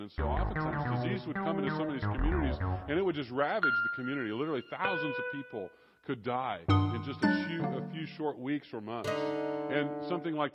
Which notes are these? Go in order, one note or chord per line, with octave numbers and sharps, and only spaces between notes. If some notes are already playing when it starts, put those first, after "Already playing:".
D2
G#1
D#3
D3
B2
G3
D#3
G#2
F1
D2
F#2
F6
B4
G2 D#3 D4 F#5 C6 D#6
F#3 G#3 D4 F#6 A6
D3 F#3 A#3
D3 D#4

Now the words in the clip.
And so oftentimes disease would come into some of these communities and it would just ravage the community. Literally thousands of people could die in just a few, a few short weeks or months. And something like